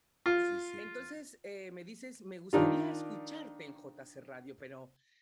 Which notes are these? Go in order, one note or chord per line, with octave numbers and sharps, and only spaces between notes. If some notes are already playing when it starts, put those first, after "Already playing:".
F4
D#3 D4 D#4 F4